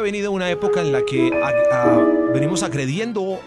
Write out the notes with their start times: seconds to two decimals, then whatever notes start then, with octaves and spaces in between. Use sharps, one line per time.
0.47 G#4
1.15 E4
1.32 D5 D#7
1.83 D#4 E4 G#4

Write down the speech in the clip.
venido una época en la que venimos agrediendo